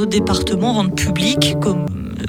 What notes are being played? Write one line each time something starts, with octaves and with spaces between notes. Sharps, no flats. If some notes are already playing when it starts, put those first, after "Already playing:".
A3
F#2
D4
A3
D3
D4
D3
D4
D4
D3
D3
D3